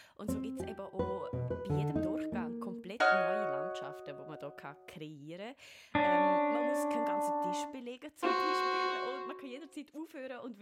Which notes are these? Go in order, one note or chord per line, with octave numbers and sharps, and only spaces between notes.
C4
G4
B4
B2
B4
D3
D#4
A#3
F#4 C#5 D#5 F6
C#4 D4
F#4 C5